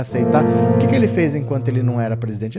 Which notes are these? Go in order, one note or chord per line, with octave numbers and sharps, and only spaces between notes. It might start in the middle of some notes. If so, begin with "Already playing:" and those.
G#2 B2 F3 A3 A#3
A#2